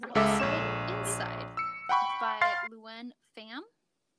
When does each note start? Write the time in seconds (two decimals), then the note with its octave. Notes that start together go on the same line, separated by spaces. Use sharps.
0.15 C#2 G#3 A4 E5 A5 D6
0.40 A#1 C#5 E7
1.57 E6 C#7
1.89 F#5 G5 B5 C#6
2.41 F5 C6 A6 C7